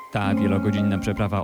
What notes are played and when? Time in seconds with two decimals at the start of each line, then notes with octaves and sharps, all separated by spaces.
0.24 A3 C4 C#4